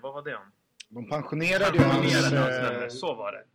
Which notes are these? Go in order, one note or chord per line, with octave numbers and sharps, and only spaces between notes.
C#3 C4 E4 C#5